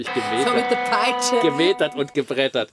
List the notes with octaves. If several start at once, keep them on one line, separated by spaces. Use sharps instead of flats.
B3 C5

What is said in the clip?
ich gemetert. So mit der Peitsche. Gemetert und gebrettert.